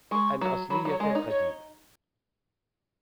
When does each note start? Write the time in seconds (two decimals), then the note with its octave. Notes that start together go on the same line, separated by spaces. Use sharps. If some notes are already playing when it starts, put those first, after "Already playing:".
0.11 G#3 C#6
0.41 F#3
0.70 F#3 B5
0.85 F#3 C#5
1.00 G#3 D#5
1.10 C#5
1.15 D#4
1.30 C#5